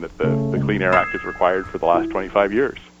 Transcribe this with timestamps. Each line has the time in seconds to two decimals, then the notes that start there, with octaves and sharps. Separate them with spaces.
0.23 C#3 A3
0.56 C#2
0.92 D#6 E6 G#6 C7 E7
1.94 E4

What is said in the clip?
that the, the Clean Air Act has required for the last 25 years.